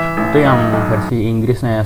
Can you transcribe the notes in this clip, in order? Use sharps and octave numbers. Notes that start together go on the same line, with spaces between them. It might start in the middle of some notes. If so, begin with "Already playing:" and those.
Already playing: E3 E5
A1
B1 D#5
B1